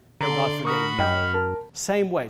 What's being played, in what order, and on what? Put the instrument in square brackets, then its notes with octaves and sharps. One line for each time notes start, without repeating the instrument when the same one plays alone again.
[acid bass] D3 [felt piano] A4 A#5 [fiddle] D5 C6
[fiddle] F#4 B5 [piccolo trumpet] A#4 [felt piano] C#6 D#6
[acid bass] F#2 [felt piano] D#5 G5 [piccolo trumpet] F6
[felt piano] A#4 A5